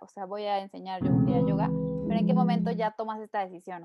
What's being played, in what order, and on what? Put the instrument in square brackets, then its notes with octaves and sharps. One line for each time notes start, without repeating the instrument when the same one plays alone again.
[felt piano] C#2 C4 [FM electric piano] B2 E3 A3
[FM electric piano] D#3 E3 B4
[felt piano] F3 G#3